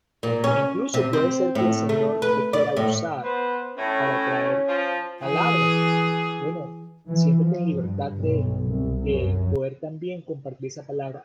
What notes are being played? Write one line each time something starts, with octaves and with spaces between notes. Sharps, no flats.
A#2
C#4
C3
C4
A2
A3
B4
D5
A2
B3 B4 C5
A2 C#4
F3
E3 G#4
E3
F3
G2
B1
C2
F#2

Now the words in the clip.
e incluso puede ser que el Señor te quiera usar para traer palabras. Bueno, siéntete en libertad de eh, poder también compartir esa palabra.